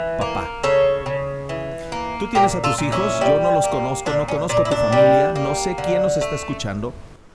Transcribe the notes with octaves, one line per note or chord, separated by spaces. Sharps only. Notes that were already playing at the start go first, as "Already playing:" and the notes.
Already playing: E3
A#3
C#3 A4 C#5
C#3
E3
A#3
A#2 G4 A#4
F4 A4
A#2
C#4 E4
G3
A#3
A#2 D4
C#4
A#2 D4
E4
D4
G3
A#3
D3
A3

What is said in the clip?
papá. Tú tienes a tus hijos, yo no los conozco, no conozco tu familia, no sé quién nos está escuchando,